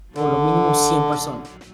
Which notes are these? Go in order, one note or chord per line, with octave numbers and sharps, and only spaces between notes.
D3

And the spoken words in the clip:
por lo mínimo 100 personas.